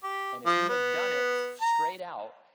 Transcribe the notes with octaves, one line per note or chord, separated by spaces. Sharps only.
G4
F3
B3
A#5